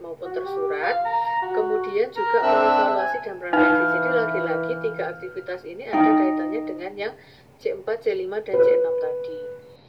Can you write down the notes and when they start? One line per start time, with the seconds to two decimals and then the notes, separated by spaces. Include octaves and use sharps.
0.25 F#4
0.44 G4
0.83 F5
1.05 A#5
1.42 F#4
2.16 A#4 A#5
2.43 C4 D4 E5 E6 F#6
2.98 G#5
3.53 E3 D#4 B4 F5 F6 G6
5.93 D#4 G5
8.53 B4